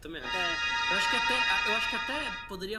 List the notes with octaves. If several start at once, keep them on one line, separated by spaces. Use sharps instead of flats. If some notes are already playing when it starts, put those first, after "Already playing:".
A#5 D#6 F6 G#6 B6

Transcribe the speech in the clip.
também acho. É. Eu acho que até, eu acho que até poderia